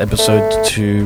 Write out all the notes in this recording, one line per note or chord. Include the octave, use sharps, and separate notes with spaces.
A3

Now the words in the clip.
episode to